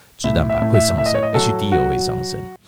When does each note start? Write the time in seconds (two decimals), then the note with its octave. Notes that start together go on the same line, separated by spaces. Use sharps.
0.24 A2 E5
0.49 E5
0.62 A2
0.74 E5
0.97 A2 E5
1.06 D#5
1.15 C#5
1.23 D#5
1.34 F#3 A4
1.72 F#3 F#4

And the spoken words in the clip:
脂蛋白会上升，HDL 会上升，